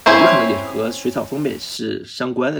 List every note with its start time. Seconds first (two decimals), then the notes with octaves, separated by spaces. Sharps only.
0.06 C4 C#4 E4 C5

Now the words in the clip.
我觉得可能也是和水草丰美是相关的。